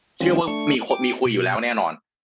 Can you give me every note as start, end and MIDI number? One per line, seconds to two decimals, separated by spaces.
0.20 0.41 51
0.20 0.41 53
0.20 0.41 55
0.20 0.41 60
0.20 0.41 61
0.20 0.41 65
0.47 0.75 57
0.47 0.75 62
0.47 0.75 85
0.91 1.13 79
0.91 1.13 86
1.25 1.56 47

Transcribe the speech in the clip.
เชื่อว่ามีคนมีคุยอยู่แล้วแน่นอน